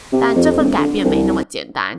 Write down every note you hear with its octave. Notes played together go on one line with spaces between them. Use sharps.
C3
F2
E1
D3
C2